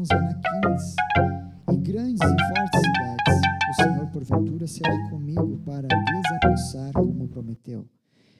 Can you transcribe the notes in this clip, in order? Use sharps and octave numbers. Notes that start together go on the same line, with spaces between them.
F#2 C#3 F3 F5 G5
E5 F#5
F#2 C#3 F3 D#5 F5
F#5 G#5
G#5
F#2 C#3 F3 F5 G5
F#2 C#3 F3
F#2 C#3 E3 E5 F#5
F5 G5
F#5 G#5
F#2 C#3 E3 A5
G#5
G5 A5
G#5
F#2 C#3 E3 G5 A5
G5 A5
G5 A5
F#2 C#3 E3 F#5 G#5
G#2 E3
G#2 E3 G#5 A#5
G#2 E3
G#2 E3 G5 A5
G5 A5
F#5 G#5
E2 B2 F#3 F5 G5
E2 B2 F#3